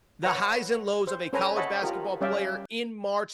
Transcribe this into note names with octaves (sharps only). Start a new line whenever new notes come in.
B4 C#5 E5 F#5 A#5
C5
C#4 A4 B4 C5 G#5 A#5
C#5 D#5 E5 F#5 A5 B5
F4 G4 A#4
G3 C#4 D5 E5 F5 G5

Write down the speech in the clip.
the highs and lows of a college basketball player in March.